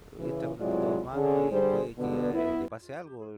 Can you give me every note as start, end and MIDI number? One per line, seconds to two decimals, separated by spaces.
0.20 0.51 49
0.20 0.51 52
0.60 1.00 48
0.60 1.00 54
0.60 1.00 56
0.60 1.00 64
0.60 1.00 65
0.60 1.00 74
1.14 1.46 50
1.14 1.46 61
1.14 1.46 68
1.51 1.81 50
1.51 1.81 55
1.51 1.81 68
1.51 1.81 72
1.98 2.31 43
1.98 2.31 47
1.98 2.31 50
1.98 2.31 59
2.33 2.63 59
2.33 2.63 64